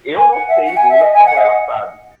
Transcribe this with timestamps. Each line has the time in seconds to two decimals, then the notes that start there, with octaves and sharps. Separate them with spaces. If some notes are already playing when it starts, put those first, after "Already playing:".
0.17 G#5
0.32 F#5
0.48 E5
0.65 F#5
0.77 G#5
0.89 E5
1.01 D#5
1.13 G#5
1.25 F#5
1.37 D#5